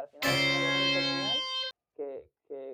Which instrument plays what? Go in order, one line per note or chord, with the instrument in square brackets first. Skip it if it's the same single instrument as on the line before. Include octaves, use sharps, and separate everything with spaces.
[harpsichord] C#2 D5 E5 [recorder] C#4 [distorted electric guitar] C5